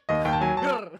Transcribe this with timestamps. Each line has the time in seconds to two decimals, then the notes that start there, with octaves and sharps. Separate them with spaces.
0.09 D#2 D#5
0.25 D#2 G5
0.33 A5
0.41 F#3 G#5
0.57 F#3 A5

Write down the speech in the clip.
Ger.